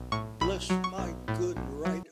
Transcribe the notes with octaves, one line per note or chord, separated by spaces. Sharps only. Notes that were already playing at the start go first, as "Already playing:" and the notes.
Already playing: B1
A2 C#6
B1 B5
F#3
C#6
B1
A2
B1
F#3